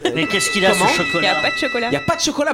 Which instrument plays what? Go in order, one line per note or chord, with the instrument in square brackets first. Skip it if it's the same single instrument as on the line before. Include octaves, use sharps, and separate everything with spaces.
[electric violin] E6 B6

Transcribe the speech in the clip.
mais qu'est-ce qu'il a Comment ce chocolat de chocolat. Il y a pas de chocolat.